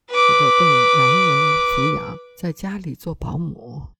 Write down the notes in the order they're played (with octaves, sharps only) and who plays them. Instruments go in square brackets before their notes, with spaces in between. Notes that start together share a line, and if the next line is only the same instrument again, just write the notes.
[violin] B4 D6